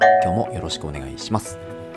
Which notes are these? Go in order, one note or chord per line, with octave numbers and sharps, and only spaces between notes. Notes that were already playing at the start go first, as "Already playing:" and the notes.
C#5 D#5 E5 F#5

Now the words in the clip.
今日もよろしくお願いします。